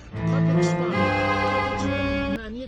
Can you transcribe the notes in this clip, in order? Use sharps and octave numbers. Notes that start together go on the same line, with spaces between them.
A2 E3
F3
G2 G#4 C5
G2 C#4